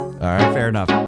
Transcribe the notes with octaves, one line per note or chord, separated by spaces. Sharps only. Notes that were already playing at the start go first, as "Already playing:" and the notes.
Already playing: C#3 F#3 C#4
A2 G#3 C#4 F#4
A2 G#3 C#4 F#4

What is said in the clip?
All right. Fair enough.